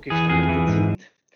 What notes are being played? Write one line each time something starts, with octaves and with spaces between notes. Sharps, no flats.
E3 G#4
F2 G#4
E3
G#2